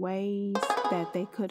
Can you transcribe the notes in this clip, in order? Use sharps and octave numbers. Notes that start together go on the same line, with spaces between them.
C5
C#5
G#4
B4
G#4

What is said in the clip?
ways that they could